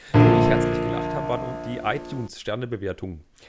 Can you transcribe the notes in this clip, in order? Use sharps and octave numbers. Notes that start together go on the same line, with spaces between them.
A#1 D3